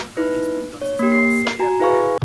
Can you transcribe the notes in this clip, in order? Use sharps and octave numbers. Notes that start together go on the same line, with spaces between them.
D#4 E4 B4
C#5
A#3 G4
C7
F#4 G#5 A#5
E4 G#4 B4 F5 G#5 C#6